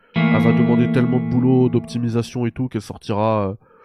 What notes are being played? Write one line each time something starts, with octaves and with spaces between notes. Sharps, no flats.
E3 A3 A#3